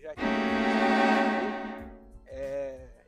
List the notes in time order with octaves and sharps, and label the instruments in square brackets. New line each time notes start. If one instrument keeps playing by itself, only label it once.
[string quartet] A3 A#3 C#4 D#4 F#4 G4